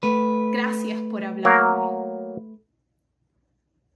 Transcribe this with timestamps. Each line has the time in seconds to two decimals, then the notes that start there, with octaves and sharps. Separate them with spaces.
0.03 A3 B4
1.45 F#3 A#3 A#4